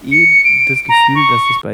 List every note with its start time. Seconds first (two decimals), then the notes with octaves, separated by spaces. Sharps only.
0.12 C#7
0.44 D7
0.89 A#5
1.15 C#6